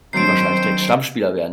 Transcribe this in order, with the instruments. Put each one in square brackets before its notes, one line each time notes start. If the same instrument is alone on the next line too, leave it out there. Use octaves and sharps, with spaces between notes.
[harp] D#3 F#3 D4 [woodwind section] C4 C5 [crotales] C7 D7